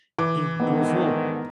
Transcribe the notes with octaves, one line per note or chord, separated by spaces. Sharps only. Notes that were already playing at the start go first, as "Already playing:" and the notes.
E3 D6
G#2 D3 D#3 B3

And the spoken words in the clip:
Incluso